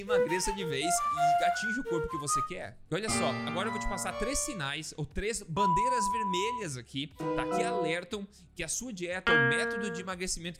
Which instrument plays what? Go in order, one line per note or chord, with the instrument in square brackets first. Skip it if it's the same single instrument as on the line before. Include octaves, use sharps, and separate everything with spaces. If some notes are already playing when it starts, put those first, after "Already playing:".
[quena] B4
A#5
A5
A#4
F5
D6
F5
F5
F#6
A#4
C6
D#6
[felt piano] A#2 D#6 C7 [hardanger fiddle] G4 A4
[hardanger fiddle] B5
D5 C#6
[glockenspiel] B5
[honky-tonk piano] D#3 [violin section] B4
[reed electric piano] F#3 F5 E6
[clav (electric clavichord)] A#3